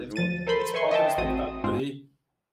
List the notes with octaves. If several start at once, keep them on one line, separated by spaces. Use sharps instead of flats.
D2 F3 A6 D#7
A4 A#4 C5 B5 C6
B4 C#5 E5 G#5 C6 C#6
D#5 E5 G5 A5
A1 C4 F#4 D#6
G#2 C4 F4